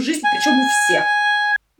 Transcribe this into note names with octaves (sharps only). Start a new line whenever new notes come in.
G#5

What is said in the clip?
жизнь, причем у всех.